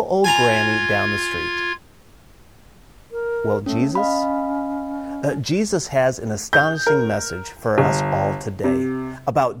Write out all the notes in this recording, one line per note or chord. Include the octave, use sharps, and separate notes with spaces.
F4 G#5 A#5 G#6
A#4
A3 C#4
C#4 D#5 F5 B5
G6
A#4
G1
C3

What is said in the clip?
old granny down the street. Well, Jesus? Uh, Jesus has an astonishing message for us all today about